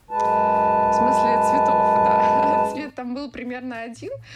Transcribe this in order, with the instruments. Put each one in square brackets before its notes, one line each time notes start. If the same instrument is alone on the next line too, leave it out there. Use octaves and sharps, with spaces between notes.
[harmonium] F#2 G#3 B4 A5